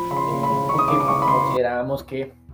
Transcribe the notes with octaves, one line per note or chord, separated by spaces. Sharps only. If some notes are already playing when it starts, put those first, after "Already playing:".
Already playing: F3 B5
C#3 B5
C6
C#3
B5
C#3
C#3 C#6
D#6
C#3 D6
D6
C#3 C#6
B5
C#3 C6